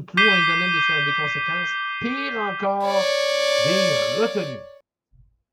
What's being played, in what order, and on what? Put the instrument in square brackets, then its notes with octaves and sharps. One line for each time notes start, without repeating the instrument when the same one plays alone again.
[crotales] D6 G6 B6 C7 D#7 G7
[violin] C#5 D5